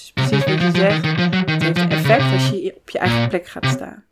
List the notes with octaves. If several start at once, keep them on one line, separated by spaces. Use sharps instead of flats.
C3
C#3
D#3
F3
F3
D#3
D#3
F3
F#3
D#3
D#3
F3
D#3
C#3
C3
A#2
C3